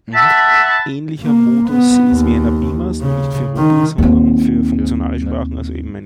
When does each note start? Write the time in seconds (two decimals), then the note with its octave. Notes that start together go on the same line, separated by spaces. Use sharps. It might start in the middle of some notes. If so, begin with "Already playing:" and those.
0.14 E5 F#5 A5 B5
1.24 A#3
1.70 B3
2.10 D#2
3.01 C#3
3.57 D#3
3.98 D#2 C4